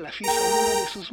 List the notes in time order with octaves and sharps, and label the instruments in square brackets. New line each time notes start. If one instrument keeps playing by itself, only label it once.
[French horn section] A#3 G#4 A#4 [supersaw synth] G5 A#5